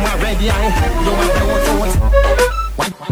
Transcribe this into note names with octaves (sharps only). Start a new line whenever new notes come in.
A5
G5
E4
F4
C#5
C#5
D4
F#3
A2
C#5
B4
E6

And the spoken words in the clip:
a red eye, you a Bluetooth What,